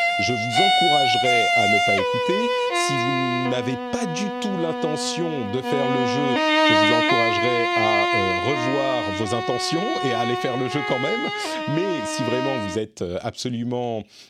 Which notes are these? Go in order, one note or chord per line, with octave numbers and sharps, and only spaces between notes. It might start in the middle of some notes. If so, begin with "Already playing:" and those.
Already playing: F5
F#5
F5
B4
F4
B3
B3
D#4
F4
D#4
F#4
G#4
D#4